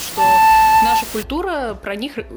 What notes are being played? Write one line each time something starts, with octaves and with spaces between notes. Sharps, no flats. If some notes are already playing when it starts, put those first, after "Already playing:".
A5